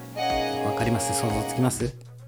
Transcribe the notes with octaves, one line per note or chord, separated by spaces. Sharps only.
A#3 C#4 G#4 D#5 F#5
D#5 F#5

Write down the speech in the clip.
分かります？想像つきます？